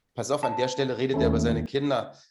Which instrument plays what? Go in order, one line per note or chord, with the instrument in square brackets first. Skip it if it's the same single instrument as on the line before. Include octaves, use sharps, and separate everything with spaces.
[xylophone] A5
[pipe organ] D#2 [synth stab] A3 C#4 E4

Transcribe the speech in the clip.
pass auf, an der Stelle redet er über seine Kinder.